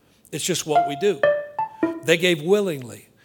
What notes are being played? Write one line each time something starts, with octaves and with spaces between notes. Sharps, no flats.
F5
D5
A5
E4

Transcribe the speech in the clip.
it's just what we do. They gave willingly.